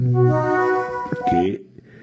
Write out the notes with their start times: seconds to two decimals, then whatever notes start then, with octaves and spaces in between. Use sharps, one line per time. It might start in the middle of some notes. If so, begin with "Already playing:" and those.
Already playing: B2
0.09 F#4
0.25 D#4
0.42 F#4
0.58 B4
0.73 B4
0.90 B4
1.06 B4
1.22 F#5